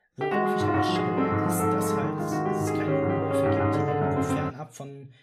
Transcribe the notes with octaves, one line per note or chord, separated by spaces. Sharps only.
G4
G#3 F#4
G#3
G#2
F4
G#2 F#4
F3
G#4
G#3
C4 A4
G#2
F3
G#2 A4
G#3
A4
G#3
D#3
G#3 F4
D#3 F#4
G#3 G4
G#2
G#4
D#3
C#4 G4
G#2
G4
D#3
C#4 G#4
G#2 G4
G#4
G#2
D3 G#4
D3
F#2
C4
C4